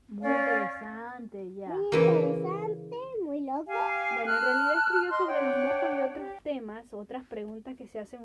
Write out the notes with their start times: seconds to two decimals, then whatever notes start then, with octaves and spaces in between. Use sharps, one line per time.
0.21 C#4 D5 F5
1.92 C#3 E3 A#3
3.68 G4 F5 G#5
4.26 A5 F6 F#6
5.09 D#5 C6
5.28 D4 C#5 F#5 G5
6.15 G4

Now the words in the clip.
Muy interesante, ya. Muy interesante, muy loco. Bueno, en realidad escribió sobre los mocos y otros temas, otras preguntas que se hacen